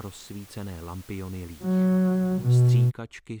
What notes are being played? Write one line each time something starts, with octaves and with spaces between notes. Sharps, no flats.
F#3
B2